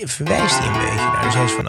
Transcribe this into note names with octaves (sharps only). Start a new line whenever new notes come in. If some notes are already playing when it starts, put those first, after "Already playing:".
F3
F3
C3
B2
A2
B2
B2
A2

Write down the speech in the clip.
verwijst hij een beetje naar. Dus hij is van